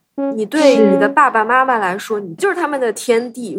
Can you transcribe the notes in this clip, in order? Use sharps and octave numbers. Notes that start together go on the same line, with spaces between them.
C#4
C#4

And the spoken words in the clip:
你对你的爸爸妈妈来说，你就是他们的天地。